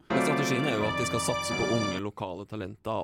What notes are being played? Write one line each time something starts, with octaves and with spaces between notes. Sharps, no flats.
C#3 F#3 A3 C4 F4 D5 D6
F2 C3 D#3 D5 D6
D5 D6
E2 C#3 F#3 A#3 D#4